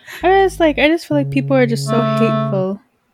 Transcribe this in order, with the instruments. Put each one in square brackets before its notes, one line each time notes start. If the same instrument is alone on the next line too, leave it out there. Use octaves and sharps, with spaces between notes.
[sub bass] G#1
C#3
[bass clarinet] A3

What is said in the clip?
I just like, I just feel like people are just so hateful.